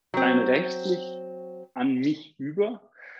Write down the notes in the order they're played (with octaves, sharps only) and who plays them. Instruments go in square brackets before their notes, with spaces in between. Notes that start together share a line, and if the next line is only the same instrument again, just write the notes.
[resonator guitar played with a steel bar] F#3 C4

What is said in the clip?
rein rechtlich an mich über.